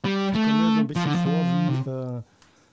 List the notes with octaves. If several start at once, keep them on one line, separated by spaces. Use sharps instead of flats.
G3
A3
F3
D3
F3
F3
C3